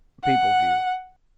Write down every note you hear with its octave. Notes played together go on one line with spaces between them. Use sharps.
F#5